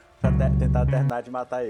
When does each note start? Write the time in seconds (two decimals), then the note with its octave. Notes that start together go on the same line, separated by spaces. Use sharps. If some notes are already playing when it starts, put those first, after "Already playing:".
0.24 C#2 B2 F#3
0.88 C#3